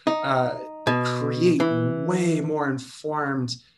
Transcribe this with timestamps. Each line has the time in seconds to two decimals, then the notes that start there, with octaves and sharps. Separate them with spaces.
0.07 D#4
0.87 B2
1.60 E3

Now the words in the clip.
uh, create way more informed